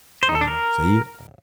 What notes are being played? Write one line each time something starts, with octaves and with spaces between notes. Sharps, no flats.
C5
D#4
A4
D4
A#4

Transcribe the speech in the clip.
Tu vois, on est là. Ça y est. on-